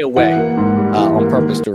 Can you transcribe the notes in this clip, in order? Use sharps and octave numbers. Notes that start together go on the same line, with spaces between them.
E3 F#5
A#3
G#2
G3
E3
A#3
D#3